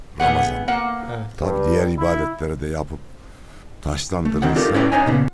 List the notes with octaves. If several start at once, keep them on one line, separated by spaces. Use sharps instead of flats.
A2 B3 G#4 F#5
A#3 F#5
G2
E4
A3
D#3 C4 F#5
D4 D#4 F4 G4 A4 A#4
C#4 E4 B4 D5 G5
C#4 D#4 C5 C#5 D#5 G#5
A#2 C#3 B3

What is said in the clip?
Ramazan'da. Evet, Tabi diğer ibadetlere de yapıp taşlandırılsa